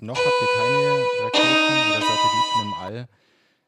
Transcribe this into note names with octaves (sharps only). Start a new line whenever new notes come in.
B4
D#4
B5